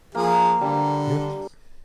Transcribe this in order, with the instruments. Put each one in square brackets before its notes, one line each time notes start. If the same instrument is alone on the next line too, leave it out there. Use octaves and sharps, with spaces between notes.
[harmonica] F3 G#4 [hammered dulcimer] A#3
[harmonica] D3 [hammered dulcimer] G3 A5